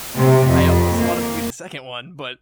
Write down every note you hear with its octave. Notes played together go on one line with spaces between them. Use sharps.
C3
F2
A#3